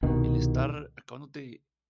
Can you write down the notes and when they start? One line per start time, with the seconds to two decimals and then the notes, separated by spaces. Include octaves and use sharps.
0.03 C2 B2 D#3